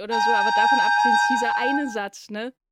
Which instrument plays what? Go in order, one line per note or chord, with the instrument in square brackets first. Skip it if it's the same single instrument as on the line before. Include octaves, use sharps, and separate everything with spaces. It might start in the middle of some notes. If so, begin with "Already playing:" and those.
[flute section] G#5 G6 [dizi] A#5